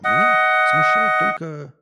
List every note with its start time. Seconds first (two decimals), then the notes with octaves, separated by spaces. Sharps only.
0.04 D#5 F#5